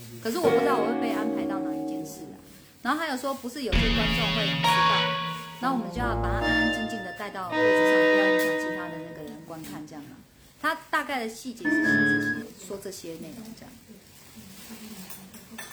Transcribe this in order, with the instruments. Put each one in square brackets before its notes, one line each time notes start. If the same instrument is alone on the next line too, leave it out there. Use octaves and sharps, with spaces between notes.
[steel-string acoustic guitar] D#3 A#3 C#4 F#4
[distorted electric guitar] C#3 [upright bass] E3 A#3
[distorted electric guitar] A#4 B4 [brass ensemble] C#5 [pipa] A#5
[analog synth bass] F3
[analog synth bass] A1 [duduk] A#2
[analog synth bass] D#4 [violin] F5 A6
[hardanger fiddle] D#4 B4
[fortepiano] D#4 E4 [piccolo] A6
[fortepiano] A2 D3 G#3 [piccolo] G#6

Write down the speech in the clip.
可是我不知道我会被安排到哪一件事啊。然后还有说，不是有些观众会迟到，然后我们就要把他安安静静的带到位置上，不要影响其他的那个人观看，这样嘛。他大概的细节是写这些，说这些内容这样。